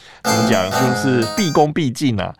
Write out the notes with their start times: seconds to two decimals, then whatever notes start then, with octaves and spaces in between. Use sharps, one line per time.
0.25 A1 E3 F3 A4 G5 C6
0.52 E5
0.72 B2 G3 A3 B3 C4
0.87 G#2
1.22 D#4
1.38 G5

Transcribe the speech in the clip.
怎么讲，就是毕恭毕敬啊。